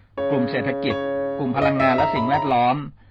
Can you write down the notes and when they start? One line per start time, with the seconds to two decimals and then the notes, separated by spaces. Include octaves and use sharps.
0.18 C#3 C#5
0.90 C#5
1.56 B2
1.62 C#3 D#5
1.80 E5
1.98 A#5
2.16 B5
2.33 A#5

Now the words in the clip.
กลุ่มเศรษฐกิจลุ่มพลังงานและสิ่งแวดล้อม